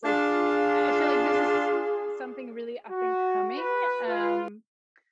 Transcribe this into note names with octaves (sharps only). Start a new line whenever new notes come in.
D4 F4 G#4
F#4
B4
F4